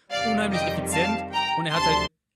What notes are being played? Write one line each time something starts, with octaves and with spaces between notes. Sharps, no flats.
F2 C3 D#3 G3 D5 F5
D#5 G5
F5 A5
G5 A#5
D2 C3 F3 A3 D4 A5 C6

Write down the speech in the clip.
unheimlich effizient und er hat halt